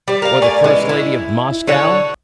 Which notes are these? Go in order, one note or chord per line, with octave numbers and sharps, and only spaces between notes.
G3 D5
A#4 F5
A3 D5 G#5
E3 G#3 C#4
E4
D3 A4 C#5 F#5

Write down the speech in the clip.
or the first lady of Moscow,